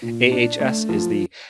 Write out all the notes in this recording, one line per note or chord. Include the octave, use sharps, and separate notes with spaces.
A#2
D4
A3
F3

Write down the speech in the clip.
AHS is the